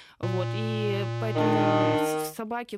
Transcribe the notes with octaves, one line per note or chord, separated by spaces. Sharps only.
A#2
D#3 D4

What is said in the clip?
вот, и поэтому собаки,